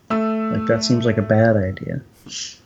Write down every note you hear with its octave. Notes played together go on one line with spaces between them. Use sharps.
A3 E6